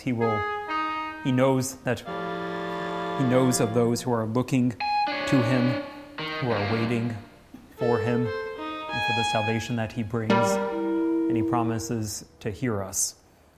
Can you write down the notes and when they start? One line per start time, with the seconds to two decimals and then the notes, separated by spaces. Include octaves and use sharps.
0.20 G#4
0.68 D#4
2.07 A2 F3 G3 D5 F5
4.81 G#5
5.08 D4 C#5
6.19 D#3
6.51 G2 A#3
7.78 A4
8.25 C5
8.58 D#4
8.91 G#5
10.30 G3 A#4
10.70 E4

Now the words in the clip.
He will he knows that he knows of those who are looking to him, who are waiting for him and for the salvation that he brings, and he promises to hear us